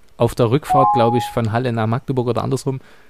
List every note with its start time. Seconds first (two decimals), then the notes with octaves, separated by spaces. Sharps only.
0.70 F#5
0.76 C6
0.83 G#5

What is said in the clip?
auf der Rückfahrt, glaube ich, von Halle nach Magdeburg oder andersrum,